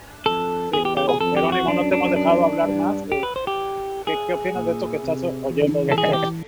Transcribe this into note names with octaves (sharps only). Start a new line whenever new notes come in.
F2 A4
E2 G#4
G4
G4
G#4
F2 A4
G4
F#4
F#2 D4
D4
D4
G2
G4
B4
C5
G4
G#4
A#2
C3
E3
A4
G#4
G4